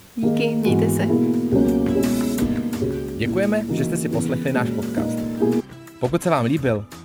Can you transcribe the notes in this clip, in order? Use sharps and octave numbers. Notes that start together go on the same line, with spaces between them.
D#3 A#3 D#4 G#4
G#2 E3 B3 F#4
B2 A#3 E4 G#4
C#2 B2 F#3 A#3 C#4
B2 G#3 C#4 G#4
B2 A#3 D#4
C#2 C#3 G#3 C#4 F#4
A#2 A#3 E4
C#3 E3 A#3 D#4 F#4
C#3 E3 B3 E4
A#2 G#3 C#4 F#4
A#2 A#3 D#4
B2 A#3 E4 G#4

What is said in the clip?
Díky, mějte se. Děkujeme, že jste si poslechli náš podcast. Pokud se vám líbil,